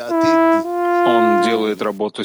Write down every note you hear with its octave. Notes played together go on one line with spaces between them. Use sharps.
E4
F4